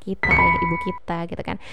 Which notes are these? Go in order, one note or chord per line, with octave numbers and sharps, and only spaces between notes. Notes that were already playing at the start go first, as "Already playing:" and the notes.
B6
C#7
B5